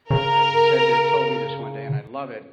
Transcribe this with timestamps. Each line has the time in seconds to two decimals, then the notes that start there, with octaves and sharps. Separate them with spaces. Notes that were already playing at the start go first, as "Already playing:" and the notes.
0.11 C#3 A#4